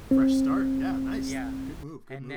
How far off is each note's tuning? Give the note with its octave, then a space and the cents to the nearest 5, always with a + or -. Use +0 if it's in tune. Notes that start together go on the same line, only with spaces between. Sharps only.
C4 +35